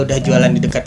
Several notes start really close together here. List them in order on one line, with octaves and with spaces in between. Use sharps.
D#3 F#3 A#3